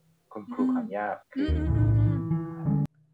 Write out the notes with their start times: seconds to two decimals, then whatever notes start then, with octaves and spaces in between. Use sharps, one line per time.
1.48 D#2
1.67 B1 A2 C#3 E3
2.06 E3
2.31 E3
2.65 D3 G3 G#3 C#4